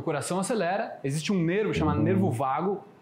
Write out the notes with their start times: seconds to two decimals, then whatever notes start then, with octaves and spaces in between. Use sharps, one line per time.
1.76 E2
1.81 D#3
1.87 F#2
1.92 D3
1.97 A2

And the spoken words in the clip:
coração acelera, existe um nervo chamado nervo vago,